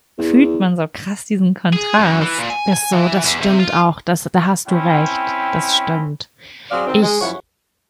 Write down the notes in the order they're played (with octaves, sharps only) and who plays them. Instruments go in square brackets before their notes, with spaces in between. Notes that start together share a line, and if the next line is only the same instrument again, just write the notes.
[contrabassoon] E2
[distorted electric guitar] G#4
F#2
E3
A#2
G#5
G#5
E3
E2
C3
F4
[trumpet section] C4 C#4 E4 G5
[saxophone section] F#3 C4 G#4 D5 F5
D#3 C4
G#3
F#2 F3 E4 C#5 F#5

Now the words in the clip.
fühlt man so krass diesen Kontrast. Ist so, das stimmt auch. Das, da hast du recht. Das stimmt. Ich,